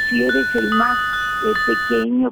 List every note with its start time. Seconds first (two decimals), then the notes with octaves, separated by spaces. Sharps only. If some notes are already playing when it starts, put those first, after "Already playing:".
Already playing: A6
0.29 F#6
0.72 D#6
1.13 F#6
1.55 D#6 A6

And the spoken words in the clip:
si eres el más eh, pequeño